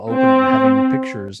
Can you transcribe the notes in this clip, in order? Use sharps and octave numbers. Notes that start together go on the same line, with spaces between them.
C4